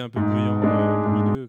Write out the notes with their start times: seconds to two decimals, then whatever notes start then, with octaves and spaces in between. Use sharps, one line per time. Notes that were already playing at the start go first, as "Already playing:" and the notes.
0.16 G#2
0.62 G#3 D4
1.06 G#2